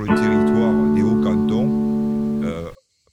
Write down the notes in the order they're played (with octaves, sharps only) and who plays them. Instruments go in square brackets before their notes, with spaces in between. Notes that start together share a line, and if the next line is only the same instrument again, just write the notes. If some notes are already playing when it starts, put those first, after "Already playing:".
[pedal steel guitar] D3 A3 F#4 E5 E6